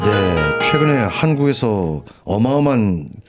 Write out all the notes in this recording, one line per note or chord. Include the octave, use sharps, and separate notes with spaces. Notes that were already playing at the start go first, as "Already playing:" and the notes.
Already playing: A#2 G#3
B4
A#4
G#4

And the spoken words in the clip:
네. 최근에 한국에서 어마어마한